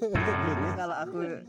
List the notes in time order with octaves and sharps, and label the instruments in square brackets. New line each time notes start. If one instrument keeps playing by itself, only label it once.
[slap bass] F#2 A2